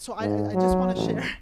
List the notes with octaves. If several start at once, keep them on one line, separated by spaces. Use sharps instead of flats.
G#2
F#3
A1